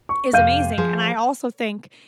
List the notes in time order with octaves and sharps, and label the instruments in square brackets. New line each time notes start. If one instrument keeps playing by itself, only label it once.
[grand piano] C#6
[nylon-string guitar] F2 C3 [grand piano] F5 G6 D#7
[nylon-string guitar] F3 G#4 C5